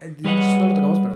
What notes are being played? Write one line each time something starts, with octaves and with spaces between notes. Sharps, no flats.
G3 G#4 B4 C#5 D#5 F#5